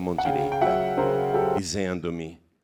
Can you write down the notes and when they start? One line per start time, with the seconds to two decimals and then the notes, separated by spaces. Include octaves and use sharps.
0.18 F#5
0.25 C#3 F5 G5
0.52 G5
0.61 F#3 E5 F#5
0.98 C#3 A#4 C5
1.34 F#3 G4 A4